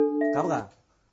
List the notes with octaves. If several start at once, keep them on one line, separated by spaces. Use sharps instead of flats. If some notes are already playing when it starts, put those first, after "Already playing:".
Already playing: D4 A4
E5